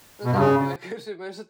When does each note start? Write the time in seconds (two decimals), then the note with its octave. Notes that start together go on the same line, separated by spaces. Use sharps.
0.24 B2
0.31 G2
0.38 C#3